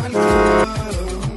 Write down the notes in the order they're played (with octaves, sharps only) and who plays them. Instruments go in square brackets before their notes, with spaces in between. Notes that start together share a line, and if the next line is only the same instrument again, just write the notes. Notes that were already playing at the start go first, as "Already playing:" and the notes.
[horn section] G#2 F3 G#3 D#4 F#4